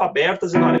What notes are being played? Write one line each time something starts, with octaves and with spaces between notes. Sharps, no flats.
D#3 F#3 B3 E4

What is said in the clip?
aberta dizendo, olha,